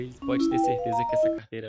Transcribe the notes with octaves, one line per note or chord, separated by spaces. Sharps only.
C#4
E4
G5
B4
F5
A#5
D#5
E4